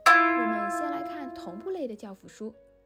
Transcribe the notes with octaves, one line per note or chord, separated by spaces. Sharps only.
E4 F4